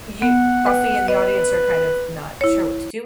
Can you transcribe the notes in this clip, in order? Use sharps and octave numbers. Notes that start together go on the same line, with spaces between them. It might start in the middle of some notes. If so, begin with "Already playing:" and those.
B3 F#5
B4
B4 D#5
E4 C#5